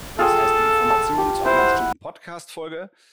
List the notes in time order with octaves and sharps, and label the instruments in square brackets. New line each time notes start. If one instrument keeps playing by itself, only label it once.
[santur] F4 G#4 G5 [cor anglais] A4
[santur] A5
G4
[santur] E4 B4 [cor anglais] C5
[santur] F#5